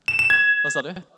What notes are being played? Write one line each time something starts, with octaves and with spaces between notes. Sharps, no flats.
E7
E7
G#6